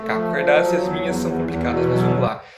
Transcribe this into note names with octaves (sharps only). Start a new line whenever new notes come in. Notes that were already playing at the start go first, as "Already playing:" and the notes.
Already playing: A3
F3
F3
F#3
E2
E2
E2
E2
B2
F#3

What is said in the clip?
Caco Cardassi. As minhas são complicadas, mas vamos lá.